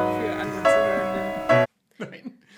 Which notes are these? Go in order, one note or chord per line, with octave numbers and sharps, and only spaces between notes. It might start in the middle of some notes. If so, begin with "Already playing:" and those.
Already playing: G#2 F#3 B4 D#5
C#5 E5
B2 C#5 E5